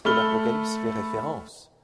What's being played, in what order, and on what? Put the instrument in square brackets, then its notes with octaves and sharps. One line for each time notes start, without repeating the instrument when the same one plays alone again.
[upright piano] A3 A4 B5 F6 G7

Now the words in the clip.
que l'Apocalypse fait référence